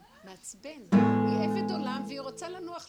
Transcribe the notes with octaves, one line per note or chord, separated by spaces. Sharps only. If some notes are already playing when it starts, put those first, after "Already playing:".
A2 E3 G#3 A3 B3